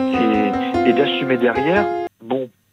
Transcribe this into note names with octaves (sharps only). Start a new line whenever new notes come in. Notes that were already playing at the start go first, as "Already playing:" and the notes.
Already playing: C4
B3
B3
C4
F4
G#4
F4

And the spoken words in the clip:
et, et d'assumer derrière, bon,